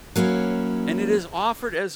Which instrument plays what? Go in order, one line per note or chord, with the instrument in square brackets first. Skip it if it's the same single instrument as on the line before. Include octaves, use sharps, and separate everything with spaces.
[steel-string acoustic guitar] F#3 A#3 C#4 E4